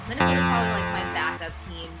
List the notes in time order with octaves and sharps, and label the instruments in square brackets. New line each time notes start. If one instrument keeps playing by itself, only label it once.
[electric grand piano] F2